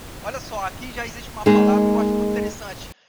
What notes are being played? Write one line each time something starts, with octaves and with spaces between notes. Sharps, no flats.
G#3 A#3 D#4 G#4